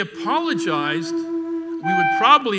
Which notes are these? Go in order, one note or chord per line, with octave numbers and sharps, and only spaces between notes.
E4
G5